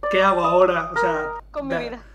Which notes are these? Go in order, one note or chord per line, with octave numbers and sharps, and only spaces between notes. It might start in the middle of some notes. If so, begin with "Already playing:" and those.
D5
D#6
A#4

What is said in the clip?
¿Qué hago ahora? O sea, Con mi de- vida.